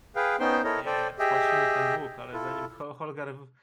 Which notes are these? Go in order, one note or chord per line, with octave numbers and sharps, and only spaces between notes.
G#4 B4 F5 G5
B3 C#4 D#4 C5 G5 C6
E4 A4 A#4 C#5 D#5
A4 C5 D5 G5
G4 G#4 D#5 E5 G5
E4 F4 A4